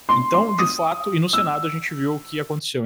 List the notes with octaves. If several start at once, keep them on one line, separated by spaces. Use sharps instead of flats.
C6
C6
D#6
E6